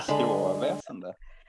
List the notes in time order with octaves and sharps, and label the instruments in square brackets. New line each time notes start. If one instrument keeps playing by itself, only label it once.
[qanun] D3 G#3 B5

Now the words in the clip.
skråväsende.